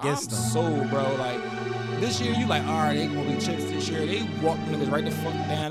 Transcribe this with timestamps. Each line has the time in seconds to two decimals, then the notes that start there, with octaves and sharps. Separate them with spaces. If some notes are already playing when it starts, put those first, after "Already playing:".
0.23 A#2 A3 F#4 F#5
0.67 G4 G5
1.11 F#4 F#5
1.55 G4 G5
1.99 G2 D3 A3 F#4 F#5
2.43 F#4 F#5
3.75 G2 D#3 A3 G4 G5
5.07 F#4 F#5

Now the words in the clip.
against them. so bro. Like this year, you like, all right, they gonna be chips this year. They walk them niggas right the fuck down.